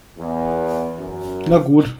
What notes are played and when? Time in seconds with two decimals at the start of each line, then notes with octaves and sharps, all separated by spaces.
0.17 E2
0.99 F#2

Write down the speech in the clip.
Na gut.